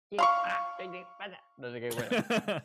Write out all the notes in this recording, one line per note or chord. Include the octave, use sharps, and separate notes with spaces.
F5 C6 C#6